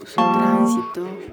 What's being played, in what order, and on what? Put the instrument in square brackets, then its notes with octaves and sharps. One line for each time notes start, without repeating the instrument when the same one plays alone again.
[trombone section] F3 G3 [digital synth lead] A#3 [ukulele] A5 [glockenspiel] C#6